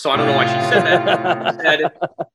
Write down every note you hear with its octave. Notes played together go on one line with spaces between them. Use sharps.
A2 C3 F4